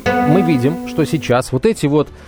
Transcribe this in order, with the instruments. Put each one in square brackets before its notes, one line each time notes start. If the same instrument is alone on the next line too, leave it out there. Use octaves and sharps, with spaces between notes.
[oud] B3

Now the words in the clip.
мы видим, что сейчас вот эти вот